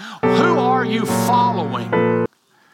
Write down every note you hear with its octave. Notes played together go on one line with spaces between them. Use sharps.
B2 F#3 G4 A4
A#2 F#3
A#2 F3 A4 B4